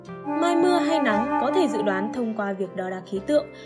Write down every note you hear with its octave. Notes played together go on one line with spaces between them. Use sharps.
D4 G#5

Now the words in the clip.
Mai mưa hay nắng có thể dự đoán thông qua việc đo đạc khí tượng,